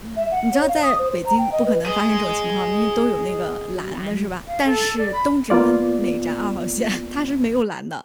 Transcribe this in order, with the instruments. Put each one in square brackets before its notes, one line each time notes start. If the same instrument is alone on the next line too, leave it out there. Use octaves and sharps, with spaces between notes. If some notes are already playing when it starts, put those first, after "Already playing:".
[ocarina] E5
F#5
C#5
F5
D#6
C5
C5
A#5
G5
D#5
B4
[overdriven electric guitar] G#4 D#5
[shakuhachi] F5
A4
D5
B5
[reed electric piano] A#3 B3 F4 D5